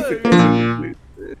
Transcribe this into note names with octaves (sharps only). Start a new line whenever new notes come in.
A#3
F3
A#2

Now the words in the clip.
No sé.